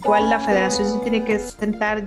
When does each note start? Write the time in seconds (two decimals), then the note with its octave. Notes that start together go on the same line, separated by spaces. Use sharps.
0.04 B3 C#5 G#5 B5
0.20 C#4
0.37 C#4
0.51 B3